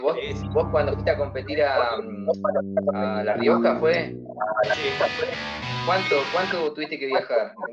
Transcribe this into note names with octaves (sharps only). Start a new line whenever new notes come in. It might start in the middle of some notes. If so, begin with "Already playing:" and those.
C#2 G2
G2
A#2
B1
D2 B3
D2
B2
D#4
G3 A#3